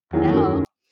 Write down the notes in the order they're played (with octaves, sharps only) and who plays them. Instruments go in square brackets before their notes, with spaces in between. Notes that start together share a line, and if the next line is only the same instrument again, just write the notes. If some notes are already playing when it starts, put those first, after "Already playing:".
[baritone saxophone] E2 [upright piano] D#3 F#3
[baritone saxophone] F#2 [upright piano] F#3 A3